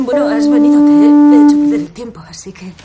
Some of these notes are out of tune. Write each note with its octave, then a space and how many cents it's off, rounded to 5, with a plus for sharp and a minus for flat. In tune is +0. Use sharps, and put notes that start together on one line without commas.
D4 -5